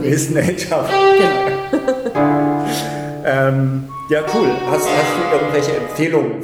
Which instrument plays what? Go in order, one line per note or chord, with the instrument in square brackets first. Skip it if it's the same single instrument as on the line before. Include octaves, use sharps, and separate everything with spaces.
[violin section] G4
[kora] D3 E4 F4 G#4
[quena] C#6
[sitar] F#4 [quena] A#5
[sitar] G#3 B3 D4 [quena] F5
[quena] D#5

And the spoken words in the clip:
nächsten HR. Genau. ähm, ja, cool. Hast, hast du irgendwelche Empfehlungen